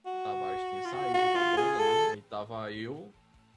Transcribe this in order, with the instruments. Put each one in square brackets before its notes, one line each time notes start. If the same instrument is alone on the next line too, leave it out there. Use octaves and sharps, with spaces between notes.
[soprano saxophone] F#4
F4
F#4
F#4
F4
G#4
A4